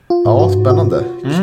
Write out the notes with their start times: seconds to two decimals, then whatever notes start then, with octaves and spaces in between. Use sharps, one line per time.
0.10 F4
0.25 A2
0.35 G#2 F#4
0.46 G2
0.58 G#2
0.70 F#4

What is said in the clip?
ja, spännande. Mm.